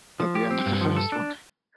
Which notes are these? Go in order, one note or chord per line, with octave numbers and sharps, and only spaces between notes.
F3
G4
C4
G2
F3
A4
D4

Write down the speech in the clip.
at the end of the first one.